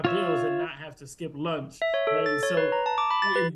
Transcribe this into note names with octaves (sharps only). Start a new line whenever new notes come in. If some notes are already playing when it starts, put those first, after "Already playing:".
F4 C#5 E5
E5
C#5
A4
A6
C#5
B4
A#5
A5
D6
B5
A6
B4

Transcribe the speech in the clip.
bills and not have to skip lunch. Right. So in